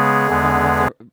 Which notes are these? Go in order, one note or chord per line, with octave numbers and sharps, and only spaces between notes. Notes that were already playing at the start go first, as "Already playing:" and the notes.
Already playing: C#3 G#3 B3 G#4
E2 D3 G#3 B3